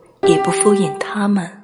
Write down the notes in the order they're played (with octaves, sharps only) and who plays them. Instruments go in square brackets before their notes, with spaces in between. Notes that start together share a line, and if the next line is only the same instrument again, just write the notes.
[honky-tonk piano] G4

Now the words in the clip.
也不敷衍他们。